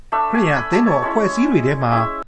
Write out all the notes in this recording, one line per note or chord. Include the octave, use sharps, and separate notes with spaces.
A3 D4 E5
G#5
B5
A5
C#5
G#3 C#4 E4 C#5
G#3 C#4 E4 E5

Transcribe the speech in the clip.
ခရိယန်အသင်းတော်အဖွဲ့အစည်းတွေထဲမှာ